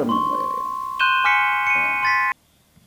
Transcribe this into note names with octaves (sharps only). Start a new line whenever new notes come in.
C6 C#6
C6 F#6 G6 D#7 E7 G7
G#5 D6 F6 B6 C#7
C#7 D#7
C6 A6 B6